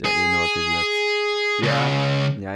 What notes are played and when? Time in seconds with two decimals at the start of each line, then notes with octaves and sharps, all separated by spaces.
0.05 G#4
1.63 C#2